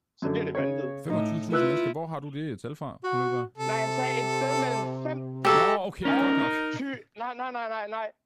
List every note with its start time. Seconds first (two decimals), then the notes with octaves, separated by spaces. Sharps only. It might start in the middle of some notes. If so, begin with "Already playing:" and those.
0.22 F#2 D3
0.55 C#3 C#5
1.10 A2 D#4
1.52 E4 F4 B4 E6 F#6
3.04 F#4
3.58 C3 A4
5.45 F#3 G4 A4 E5 A#5
6.05 C#4 D#4 A#4
6.41 D#4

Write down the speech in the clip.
så bliver det vanvittigt. 25.000 mennesker. Hvor har du det tal fra, Ulykkeberg? Nej, jeg sagde et sted mellem 5 Nå, okay, og godt nok. 20, nej, nej, nej, nej, nej.